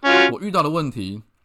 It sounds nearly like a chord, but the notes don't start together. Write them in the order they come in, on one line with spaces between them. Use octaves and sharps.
C#4 F4 F#4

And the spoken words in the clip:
我遇到的问题，